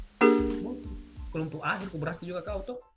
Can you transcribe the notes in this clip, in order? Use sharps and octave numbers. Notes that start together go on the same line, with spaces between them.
A#3 D4 G4 G#4 A#4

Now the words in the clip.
Oh, kelompok akhir kau berarti juga kau tuh